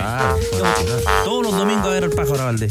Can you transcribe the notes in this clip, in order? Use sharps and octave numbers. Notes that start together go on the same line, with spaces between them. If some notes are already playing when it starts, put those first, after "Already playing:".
C3 A4
A#4
A2
G2 A4
G#4
G2 G4
G#4
G#4